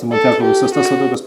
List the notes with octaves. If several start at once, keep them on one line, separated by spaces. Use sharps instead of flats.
A4
G4
F#4